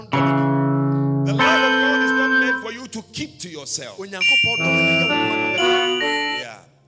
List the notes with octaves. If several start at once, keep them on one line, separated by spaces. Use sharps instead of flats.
C#3 E3
C4 A4 B4 G6
D7 F7
F2 E3
A2 F#3 D4
B3 F4 F#4 F#7
D4 A4 A#6